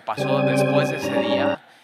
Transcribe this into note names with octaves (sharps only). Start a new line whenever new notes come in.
C#3 G3 C4 G#5
G#5
G5
G#5
G#5
G#2 G3 C#4 A#5